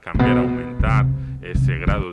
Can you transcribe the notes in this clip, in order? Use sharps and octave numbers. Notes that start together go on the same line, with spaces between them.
A2
B2
B2
C3
C3
D3